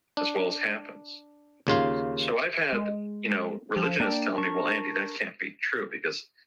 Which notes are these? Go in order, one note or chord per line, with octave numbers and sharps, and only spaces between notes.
D4
D#2 C#3 F4 F5
G#3
F3
A#3 D4 D5 G5
A#4 A5 C#6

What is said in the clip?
as well as happens. Hmm. So I've had, you know, religionists tell me, well, Andy, that can't be true because